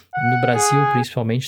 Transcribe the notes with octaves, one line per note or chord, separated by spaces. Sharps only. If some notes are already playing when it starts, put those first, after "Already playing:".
F#5
G#4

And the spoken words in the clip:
no Brasil principalmente.